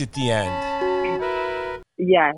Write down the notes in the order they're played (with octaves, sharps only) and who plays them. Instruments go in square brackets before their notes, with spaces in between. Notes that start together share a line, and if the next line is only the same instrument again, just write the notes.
[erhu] A5
[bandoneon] C#4 B5
[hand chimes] F#4
[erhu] E4 [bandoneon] A#4 B4